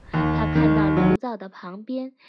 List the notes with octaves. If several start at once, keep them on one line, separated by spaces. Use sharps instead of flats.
D#2
D#3
F#3